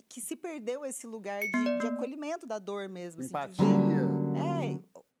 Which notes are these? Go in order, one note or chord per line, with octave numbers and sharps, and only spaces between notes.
C#7
B3
D5
A#3
D3 F#3 G3 A#3 C#4